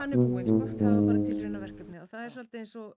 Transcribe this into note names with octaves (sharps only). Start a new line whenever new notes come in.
B2
A2
G#2